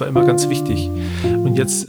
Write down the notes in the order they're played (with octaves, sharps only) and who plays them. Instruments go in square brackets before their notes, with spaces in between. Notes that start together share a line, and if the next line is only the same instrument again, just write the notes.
[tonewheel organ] D3 [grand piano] F4
[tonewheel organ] D4
F2
F3
[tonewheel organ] A2 [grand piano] F4
[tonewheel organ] G3